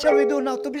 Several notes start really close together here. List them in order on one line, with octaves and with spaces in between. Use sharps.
B4 F5 G5 G#4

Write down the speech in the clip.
shall we do now to be